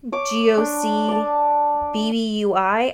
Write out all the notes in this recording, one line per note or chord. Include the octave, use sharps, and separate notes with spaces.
C#5 D6
D4
D5 A5